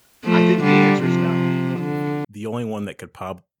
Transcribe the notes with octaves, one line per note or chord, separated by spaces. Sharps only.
F3 A3
D3 G3
C3 F3
D3